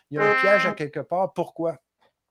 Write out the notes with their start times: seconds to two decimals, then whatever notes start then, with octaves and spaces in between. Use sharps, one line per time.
0.18 G#3 C4
0.64 G#3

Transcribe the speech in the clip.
Il y a un piège à quelque part. Pourquoi?